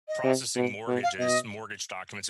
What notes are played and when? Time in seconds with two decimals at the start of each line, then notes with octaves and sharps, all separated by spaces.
0.08 D#5
0.24 C3
0.56 B2
0.88 B2
1.03 F5
1.19 B2 D#5